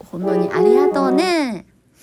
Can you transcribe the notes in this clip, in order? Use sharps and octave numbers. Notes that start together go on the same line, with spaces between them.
E4 G4 G#4 D5
F#4 G#4
F#3 G3 D#4 F#4